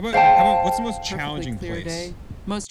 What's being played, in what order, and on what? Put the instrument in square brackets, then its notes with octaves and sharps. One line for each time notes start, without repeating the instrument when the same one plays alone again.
[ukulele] C5 F5 G5 A5